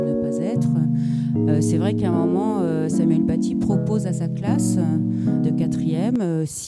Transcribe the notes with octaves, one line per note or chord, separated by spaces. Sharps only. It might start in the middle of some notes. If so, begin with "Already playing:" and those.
Already playing: A#3 D4 F#4 A#4 C#5
C3 D#3 F#3 A#3
A2 F3 A#3 D#4 G#4
G#3 C4 F4 A4
E3 G3 A#3 C#4 E4
C3 E3 G#3
A#2 F#3 A#3 D#4
C#3 F3 G#3 B3 D#4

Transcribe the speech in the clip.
ne pas être. Euh, c'est vrai qu'à un moment, euh, Samuel Paty propose à sa classe de quatrième